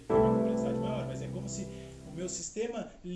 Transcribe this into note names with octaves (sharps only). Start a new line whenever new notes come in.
C2 C3 E3 G3 A3 E4